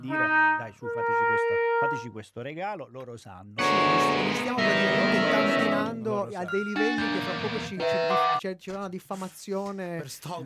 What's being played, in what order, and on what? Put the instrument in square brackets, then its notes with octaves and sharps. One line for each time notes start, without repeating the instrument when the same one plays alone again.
[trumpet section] D#4
A#4
[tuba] D2 [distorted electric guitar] G#3 F#5 [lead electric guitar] B3 A#4 [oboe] C#5
[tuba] E2 [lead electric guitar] G3 B3 [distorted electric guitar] A#4 D#5 [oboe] E5
[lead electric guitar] C#4
[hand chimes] F6
[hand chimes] D4 A6 [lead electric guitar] F#4
[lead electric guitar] E2 A#3 [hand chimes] G6
[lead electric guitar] D#3 [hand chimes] B4 E5
[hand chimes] F#5 C6 D6